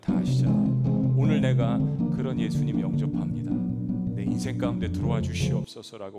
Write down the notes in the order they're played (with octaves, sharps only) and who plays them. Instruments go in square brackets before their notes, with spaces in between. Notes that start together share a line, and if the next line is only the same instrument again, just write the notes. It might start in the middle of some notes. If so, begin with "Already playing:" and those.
[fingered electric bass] F#3 B3 D4
C3
E3 G#3 C4
C3
E3 G#3 C4
C3
E3 G#3 C4
C3
E3 G#3 C4
D3
F3 A#3 D4
D3
F3 A#3 D4
D3
F3 A#3 D4
D3
F3 A#3 D4
A#2
F#3 B3 D4
A#2
F#3 B3 D4
A#2
F#3 B3 D4
A#2
F#3 B3 D4
F2
C#3 F3 A3
F2
C#3 F3 A3